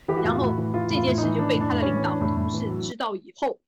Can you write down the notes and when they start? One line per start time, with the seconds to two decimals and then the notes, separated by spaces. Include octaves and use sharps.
0.08 E3 G4
0.17 F#4
0.24 A2 F4
0.35 F#4
0.41 A2
0.58 E3
0.73 E3 F4
0.90 A2
0.96 F4
1.06 A2 E4
1.18 E3 D#4
1.39 E3 D4
1.55 A2
1.60 D4
1.72 A2
1.82 C#4
1.88 E3
2.04 E3 D4
2.21 A2
2.37 A2
2.54 E3
2.70 F#3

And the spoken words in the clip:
然后这件事就被他的领导和同事知道以后，